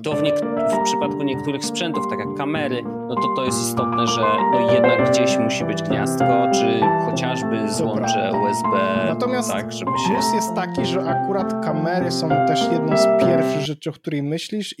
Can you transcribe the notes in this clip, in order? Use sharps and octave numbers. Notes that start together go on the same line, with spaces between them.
D3 D5
D5
A#3 D5
E5
G3 A#5
D3
D3
A#3
G3 C6
D3
A#2
A#3
G3 C6
A#2
A#2 D6
D6
A#3 D6
C6
G3 A#5
D5
A#2 D5
C5
C3 D5
G3
E3
C3
C3 F5
G3
E3 A5
C3
A3
A#2
A3 G5
A#2 A#5
A3 C6
A#2
A3
A#2
C3 C6
A#5
A5
A3 A#5
F3
C3
C3 G5
A3
F3
C3
C3 F5
A#3
G3 E5
C3